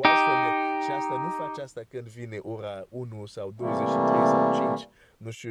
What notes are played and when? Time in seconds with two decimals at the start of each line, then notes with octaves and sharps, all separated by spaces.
0.05 D#4 G4
3.60 C3 E3 G3 A3 A#3